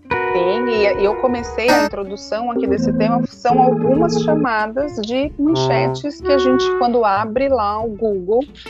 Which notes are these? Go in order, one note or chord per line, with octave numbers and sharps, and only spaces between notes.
F#4 A#4 B4
D4 D#4
C4 G4 A#4
E3 A3 B3 C5
E3 A#3 G#4 A4 G#5
C3
F#4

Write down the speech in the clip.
Sim, e eu comecei a introdução aqui desse tema, são algumas chamadas de manchetes que a gente, quando abre lá o Google,